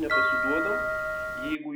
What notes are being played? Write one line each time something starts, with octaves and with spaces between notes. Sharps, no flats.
D#5 C#6 F6 B6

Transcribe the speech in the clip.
nepasiduodam, jeigu